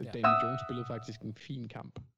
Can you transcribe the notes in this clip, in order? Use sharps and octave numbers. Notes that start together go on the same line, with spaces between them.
E5 F#5 D#6 E6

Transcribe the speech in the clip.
Ja. Daniel Jones spillede faktisk en fin kamp.